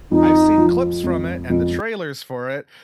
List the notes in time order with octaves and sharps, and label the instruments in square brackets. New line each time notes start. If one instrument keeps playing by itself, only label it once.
[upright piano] F2 [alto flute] D#4
[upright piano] F3
F2
F2